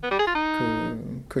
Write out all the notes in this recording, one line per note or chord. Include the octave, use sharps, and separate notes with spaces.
B3
G3
G#4
F4
D#4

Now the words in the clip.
que, que